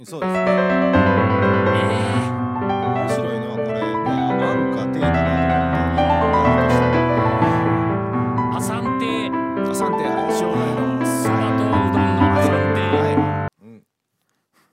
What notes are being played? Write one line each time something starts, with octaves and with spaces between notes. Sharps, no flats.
F#3
E5
F#3 D5
C5
C4 E5
D5
G2 C5
B4
A2 C5
B4
G3 C5
B4
A2 C5
A2
B2
B2
A5
G3
G5
B2 F#5
E5
A3 D5
A3
A3 D5
E5
E4 B5
B5
C3 G5
F#5
G3 B4
C5
C3
C3
E2 D5
E5
C4 F#5
E5
C4 F#5
E2
D4 G5
A5
A3 C6
B5
B2 E5
C5
B2 B4
B4
E4 B4
D5
A2
A5
E3 A5
A2
G3
B2
B2 B5
G3
C4 C6
E4
E4 B5
G3
A3 B5
A5
E4 F#5
G5
A3
B2
C4
E4
A2
C4
G2 B5
G2
G2 B5
D5
D3
C5
A3
D3
D3